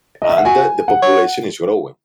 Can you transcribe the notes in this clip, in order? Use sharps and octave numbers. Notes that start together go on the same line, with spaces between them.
D#5
E5
F#5
F#4 G#5
F#5
C#5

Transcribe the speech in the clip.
and the population is growing.